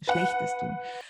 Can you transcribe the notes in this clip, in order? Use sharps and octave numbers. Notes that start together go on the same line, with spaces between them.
B4 F#5